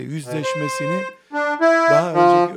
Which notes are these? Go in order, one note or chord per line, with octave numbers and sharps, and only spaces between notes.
B2
C5
D4
E4
F3